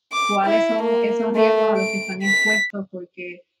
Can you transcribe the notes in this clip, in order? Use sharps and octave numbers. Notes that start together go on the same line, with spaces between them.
D6
E4
A#3
A3
D7
B6